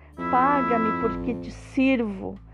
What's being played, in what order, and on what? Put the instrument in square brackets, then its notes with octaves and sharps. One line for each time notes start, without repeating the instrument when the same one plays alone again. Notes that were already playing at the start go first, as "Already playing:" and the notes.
[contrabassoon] F2 [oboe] E4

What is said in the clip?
paga-me porque te sirvo.